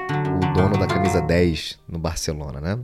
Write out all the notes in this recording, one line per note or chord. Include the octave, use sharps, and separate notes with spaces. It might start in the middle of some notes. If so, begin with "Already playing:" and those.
Already playing: F#4
D3 F#3
F#2
D3 F#3
A2
F#3
A2 F4
F#3